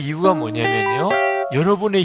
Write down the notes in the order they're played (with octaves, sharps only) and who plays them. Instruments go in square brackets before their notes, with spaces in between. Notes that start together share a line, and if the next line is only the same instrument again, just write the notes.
[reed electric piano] D#4
[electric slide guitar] G4
[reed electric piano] B5
[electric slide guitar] G4 [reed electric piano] C#5 E5 F5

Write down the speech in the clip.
이유가 뭐냐면요. 여러분의